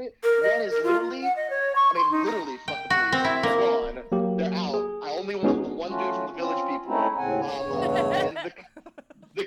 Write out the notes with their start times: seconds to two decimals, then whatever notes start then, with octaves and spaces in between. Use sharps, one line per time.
0.24 A#4
0.43 D#5
0.71 A#4
0.83 F4
1.22 F#5
1.36 D#5
1.50 C#5
1.75 C#6
1.96 C6
2.11 D#4
2.27 A#5
2.68 G5
2.90 F#4
3.12 C4
3.24 E4
3.43 A#3
4.12 F#3 A#3 G4
4.74 G#4
5.43 G#3 B3 C#4 D#4 F#4 G#4
5.87 F#3 A3 C#4 F4 F#4
6.37 C4 C#4 F4
6.86 G#3 A3 C4 C#4 D#4 E4
7.17 D#2 A2 C#3 C4 F#5 G#5
7.42 D3
7.59 E2 G2 C#3 C#5